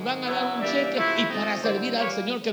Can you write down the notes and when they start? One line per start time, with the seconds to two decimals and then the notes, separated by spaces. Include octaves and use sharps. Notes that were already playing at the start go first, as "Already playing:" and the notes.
Already playing: G#2 D#3 G#3
0.25 C#3 F#3 B3 E4
0.60 C#3 E3 G3 A#3 D4 D5 E5
0.95 C3 F3 A3 C4 E4
1.28 G#2 F3 A3 C4 D#4
1.63 D3 G3 C4 E4 C5 D5
1.97 A#2 G3 A#3 B4 C#5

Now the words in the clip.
van a dar un cheque y para servir al Señor que